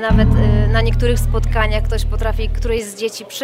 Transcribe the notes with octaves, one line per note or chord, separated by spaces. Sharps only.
D#1 A3